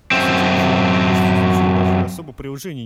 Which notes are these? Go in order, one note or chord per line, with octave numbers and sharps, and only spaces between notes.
F#2 C4